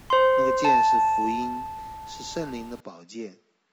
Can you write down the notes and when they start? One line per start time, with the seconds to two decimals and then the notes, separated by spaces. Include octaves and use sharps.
0.10 C5 C6
0.65 A5